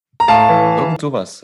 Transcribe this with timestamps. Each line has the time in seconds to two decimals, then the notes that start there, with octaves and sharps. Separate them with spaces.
0.20 A#5
0.28 A2 F5 A5
0.49 E3